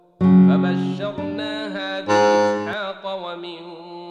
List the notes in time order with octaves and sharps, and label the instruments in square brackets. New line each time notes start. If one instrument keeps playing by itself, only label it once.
[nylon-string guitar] C#3 F#3
D4
[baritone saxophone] G#2